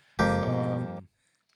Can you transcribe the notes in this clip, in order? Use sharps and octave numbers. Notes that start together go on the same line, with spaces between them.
F#1 F2 G#3 A#3 G4
B2